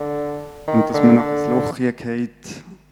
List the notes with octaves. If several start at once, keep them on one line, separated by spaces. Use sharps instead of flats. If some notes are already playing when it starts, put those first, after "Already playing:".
Already playing: D3
D#3
D3
D3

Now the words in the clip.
und dass man nachher ins Loch geht